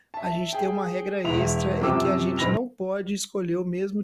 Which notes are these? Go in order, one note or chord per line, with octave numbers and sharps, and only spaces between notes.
E5 A5
G#4 G5
E1 E5 F7
F#2 C3 F3 G5 D6 E6
A#1 B5 A#6 F7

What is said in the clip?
a gente tem uma regra extra é que a gente não pode escolher o mesmo